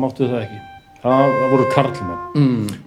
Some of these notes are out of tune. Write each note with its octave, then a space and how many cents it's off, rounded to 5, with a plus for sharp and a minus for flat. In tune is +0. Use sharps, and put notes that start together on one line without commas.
G5 +0
C5 +15
F4 +15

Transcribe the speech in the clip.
máttu það ekki. Það, það voru karlmenn. Mm.